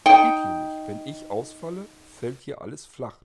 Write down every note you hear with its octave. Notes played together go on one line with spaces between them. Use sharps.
D#4 G5